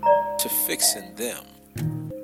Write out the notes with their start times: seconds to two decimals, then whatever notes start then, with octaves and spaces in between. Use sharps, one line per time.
0.03 D5 A#5
0.82 F5
1.76 A#2 D#3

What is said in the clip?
to fixing them,